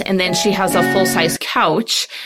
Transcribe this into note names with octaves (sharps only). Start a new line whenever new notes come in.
D5 E5 G#5
C#3 A#3 C#4 F#4